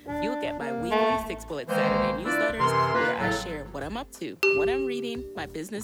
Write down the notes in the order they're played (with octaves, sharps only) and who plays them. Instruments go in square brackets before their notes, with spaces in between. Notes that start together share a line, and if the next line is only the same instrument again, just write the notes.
[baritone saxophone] D4
A#3
[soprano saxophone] A3
[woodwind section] D#3 E3 G#3 A#3 C5
D4 E4 F4 B4 D5
F#2 C3 E3 A#4 C6
A#3 F4 B4
A2 C#3 F#3 A4
[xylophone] G4